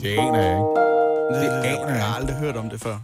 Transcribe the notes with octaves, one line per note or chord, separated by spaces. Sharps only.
D#3
F5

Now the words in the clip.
Det aner jeg ikke. Det, det det, aner jeg jeg har aldrig hørt om det før.